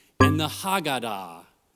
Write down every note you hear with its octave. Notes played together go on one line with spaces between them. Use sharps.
G2 C4 D6 G#6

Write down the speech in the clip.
and the Haggadah,